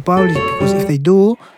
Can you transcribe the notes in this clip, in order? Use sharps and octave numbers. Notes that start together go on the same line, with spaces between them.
A4
C#5
G3